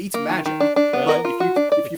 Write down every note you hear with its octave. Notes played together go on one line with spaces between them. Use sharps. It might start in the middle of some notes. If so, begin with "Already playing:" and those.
A#3
D#3
D#3
D4
D4
B3
A#4
F4
F#4
D4
D5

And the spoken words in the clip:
eats magic. Well, but if you if you